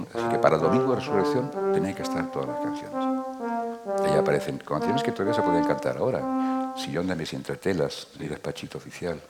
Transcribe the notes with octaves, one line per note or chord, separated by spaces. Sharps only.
A#2
C3
D3
G3
C4
D4
C4
A#3
G3
A#3
D4
C4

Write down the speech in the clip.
¿no? Así que para Domingo de Resurrección tenían que estar todas las canciones. Y aparecen canciones que todavía se pueden cantar ahora. Sillón de mis entretelas, de despachito oficial.